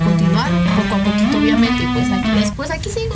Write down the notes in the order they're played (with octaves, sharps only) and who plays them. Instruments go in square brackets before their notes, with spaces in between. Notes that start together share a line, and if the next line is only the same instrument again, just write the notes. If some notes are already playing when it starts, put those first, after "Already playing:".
Already playing: [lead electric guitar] E3
F3
G#3
G3
G#3
D#4
D4
A#3
B3
A3
G#3